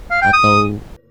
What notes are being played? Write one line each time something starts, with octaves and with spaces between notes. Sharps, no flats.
F5
G5
D#6